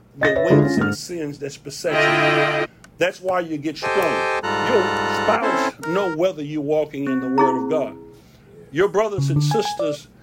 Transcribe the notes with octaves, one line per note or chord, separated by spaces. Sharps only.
D#5 A6 A#6
B4 C#5 E5
D3 G#3 D4 E4 F4 A4
C#4 F4
G#2 F6
D3 E4 F4 D#5 G5
G4 A4 C5 D#5 G5 G#5
G#2 G3 F4 A4 A#5 F#6
C4 C#4 E4 A4 C5
A#4
C4
E4 G#4 A#5
C#3
D3
G#5
G#5
D5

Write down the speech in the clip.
the weights and sins that's besetting you. That's why you get stronger. Your spouse know whether you're walking in the Word of God. Your brothers and sisters